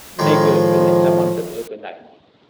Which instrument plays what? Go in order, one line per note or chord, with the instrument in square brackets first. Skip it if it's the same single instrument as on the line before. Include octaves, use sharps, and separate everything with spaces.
[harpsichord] A2 D#3 G#3 [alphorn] F3